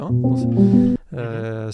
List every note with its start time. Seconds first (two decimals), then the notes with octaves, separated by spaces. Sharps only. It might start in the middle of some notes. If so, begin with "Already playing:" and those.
0.09 B2
0.24 C4
0.41 A#2
0.57 G3
0.73 B3